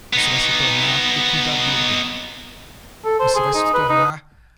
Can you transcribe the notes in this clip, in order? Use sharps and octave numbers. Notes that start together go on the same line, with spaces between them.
B3 D#4
A4
C5
G#4
D#4
B4
D#4